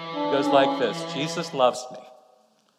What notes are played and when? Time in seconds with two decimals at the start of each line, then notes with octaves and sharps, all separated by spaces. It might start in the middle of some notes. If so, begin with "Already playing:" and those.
Already playing: E3
0.15 D4
0.45 C#4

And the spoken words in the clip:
It goes like this Jesus loves me.